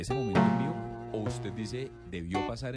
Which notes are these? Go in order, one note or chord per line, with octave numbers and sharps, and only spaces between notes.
G4
A#2 C#3 F#3 A3
B2
D4 F#4